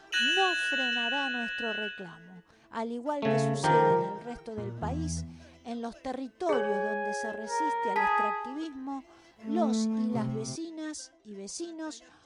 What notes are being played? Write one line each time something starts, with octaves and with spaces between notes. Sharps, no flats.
F#6 G#6 A#6 D#7 E7 F#7
C#3 A3
D#3 F3 G4 A#4
A#2
E2
G#4 C#5 G#5
A#4
G#4 A5 B6
A3
C3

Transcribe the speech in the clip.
no frenará nuestro reclamo, al igual que sucede en el resto del país, en los territorios donde se resiste al extractivismo, los y las vecinas y vecinos